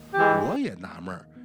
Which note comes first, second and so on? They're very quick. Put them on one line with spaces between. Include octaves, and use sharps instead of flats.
G4 E3 G#3